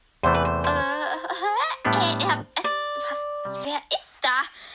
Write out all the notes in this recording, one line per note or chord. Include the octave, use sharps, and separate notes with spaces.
E2 C3 E3 A3 C5
B4
C5
C5
A2 G3 B3 D4
D5
C3 G3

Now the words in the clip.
Äh, äh, es, was, wer ist da?